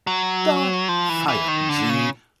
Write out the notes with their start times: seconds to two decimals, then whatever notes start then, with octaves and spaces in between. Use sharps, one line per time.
0.07 F#3
0.89 F3
1.09 E3
1.28 E3
1.48 D#3
1.69 D3
1.89 C#3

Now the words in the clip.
Da feierten sie.